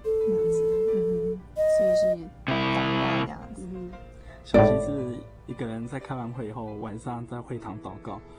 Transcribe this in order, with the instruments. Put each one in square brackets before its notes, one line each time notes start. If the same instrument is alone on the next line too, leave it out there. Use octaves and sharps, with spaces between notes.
[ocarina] A4
D#5
[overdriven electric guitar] C3 E4
[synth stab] G#1 A2 [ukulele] D5